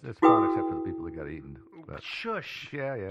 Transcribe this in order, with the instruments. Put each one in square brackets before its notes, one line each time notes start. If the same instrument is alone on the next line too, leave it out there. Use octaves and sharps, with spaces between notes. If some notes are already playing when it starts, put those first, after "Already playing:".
[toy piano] E4 F#4 G#4 B4 G5 D#6